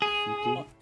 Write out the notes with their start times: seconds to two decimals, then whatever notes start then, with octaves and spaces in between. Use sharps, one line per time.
0.02 G#4